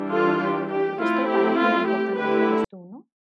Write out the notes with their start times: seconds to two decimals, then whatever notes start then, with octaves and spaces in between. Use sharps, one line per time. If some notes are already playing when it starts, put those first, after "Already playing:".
Already playing: E3 G3 D4
0.10 F4 A4
0.40 G4
0.69 G4
0.99 A3 C4 E4 F4
1.27 G4
1.57 F4
1.86 G4
2.16 D3 A3 E4 G4 B4